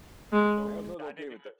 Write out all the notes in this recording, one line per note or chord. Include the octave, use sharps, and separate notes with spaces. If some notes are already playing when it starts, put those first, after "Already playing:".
G#3